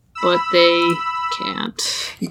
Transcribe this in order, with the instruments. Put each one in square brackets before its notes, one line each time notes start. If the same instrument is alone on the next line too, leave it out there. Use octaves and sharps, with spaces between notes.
[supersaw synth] B5 E6